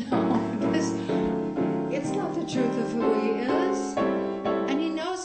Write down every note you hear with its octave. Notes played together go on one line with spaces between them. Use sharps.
A2 F#3 A#3 C#4 E4
A2 F#3 A#3 C#4 E4
D#3 F#3 A3 C#4 F4
D#3 F#3 A3 C#4 F4
D#3 G3 C4
D#3 G3 C4
G#3 C#4 F#4 A4 C5
G#3 C#4 F#4 A4 C5
G3 C4 E4 A4 C#5
G3 C4 E4 A4 C#5